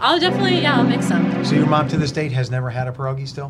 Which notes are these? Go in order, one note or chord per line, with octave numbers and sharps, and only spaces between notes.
C3 F3 G3 B3 C#4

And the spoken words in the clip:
I'll definitely, yeah, I'll make some. So your mom to this date has never had a pierogi still?